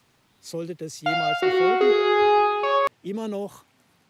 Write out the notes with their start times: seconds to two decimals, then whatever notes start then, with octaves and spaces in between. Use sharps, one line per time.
1.06 F5
1.42 F#4
1.81 G#4
2.63 C#5